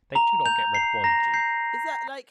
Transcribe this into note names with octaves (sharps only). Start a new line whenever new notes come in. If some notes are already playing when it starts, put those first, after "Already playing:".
A#5 F7
G6 F7
A#5 C7
A#5 A#6
G6 C7